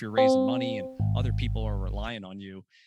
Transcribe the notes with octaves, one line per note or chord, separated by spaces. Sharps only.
C4
G#1